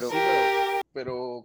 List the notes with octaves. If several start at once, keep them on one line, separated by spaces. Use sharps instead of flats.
G4 A#4